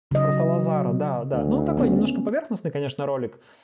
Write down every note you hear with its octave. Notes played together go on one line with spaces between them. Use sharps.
C#3 F#3 D#5
D2
A3 B3 C#4